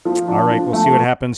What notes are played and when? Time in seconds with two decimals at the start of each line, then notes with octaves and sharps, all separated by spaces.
0.05 F3
0.28 D4
0.51 F3
0.73 A3